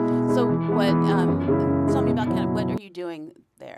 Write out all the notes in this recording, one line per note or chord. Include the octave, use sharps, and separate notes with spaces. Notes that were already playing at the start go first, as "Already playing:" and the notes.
Already playing: B2 G#3 E4
B2
G#3 E4
E3
G#3 B3
E3
G#3 B3
F#2
C#3 G#3 E4
F#2
C#3 G#3 E4
B2
F#3 E4
B2